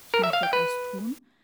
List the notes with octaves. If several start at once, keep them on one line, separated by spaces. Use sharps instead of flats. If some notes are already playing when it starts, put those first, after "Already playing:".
A#4
E5
F5
G5
B4